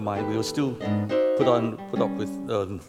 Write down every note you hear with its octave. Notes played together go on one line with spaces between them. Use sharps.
D#2 G4 A4 B4
G#2 B3 D4 D#5
D#4 F#4 C5 D5 E5
D#4 E4 G4 D#5
G3
G3 C#4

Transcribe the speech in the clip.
mind, we will still put, on, put up with uh,